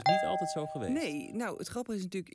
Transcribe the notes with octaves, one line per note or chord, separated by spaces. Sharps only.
D#5 G5